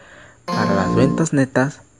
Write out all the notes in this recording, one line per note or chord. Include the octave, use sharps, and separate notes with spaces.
F3 A#3
A#1